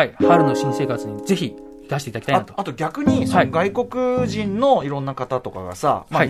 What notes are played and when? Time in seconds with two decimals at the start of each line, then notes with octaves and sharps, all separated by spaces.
0.20 C#4 D#4 G#4 C5
3.06 F#2 A2 C4
4.17 A1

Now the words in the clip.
春の新生活にぜひ出していただきたいなと。ああと逆に、その外国人のいろんな方とかがさ、まあ、はい。